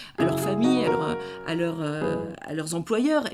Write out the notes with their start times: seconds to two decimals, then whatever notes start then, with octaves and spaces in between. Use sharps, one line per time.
0.18 F#2 C#3 F#3 E4 G#4
0.42 E4 G#4
0.64 D#4 F#4
0.77 B4
0.87 F#4 A#4
2.01 F#2 E3 G#4 B4